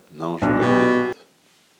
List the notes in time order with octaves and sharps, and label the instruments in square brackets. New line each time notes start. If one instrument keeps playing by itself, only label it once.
[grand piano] B1 D4
[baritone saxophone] B2 [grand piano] G4